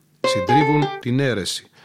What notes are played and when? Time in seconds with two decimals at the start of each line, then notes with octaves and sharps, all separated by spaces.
0.24 C5
0.49 G#4
0.61 A4
0.82 G4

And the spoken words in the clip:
συντρίβουν την αίρεση